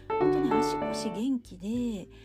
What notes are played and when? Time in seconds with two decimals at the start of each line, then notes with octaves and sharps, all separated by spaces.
0.10 A4
0.20 D3 F#4
0.51 D4 A4
0.82 A3 D5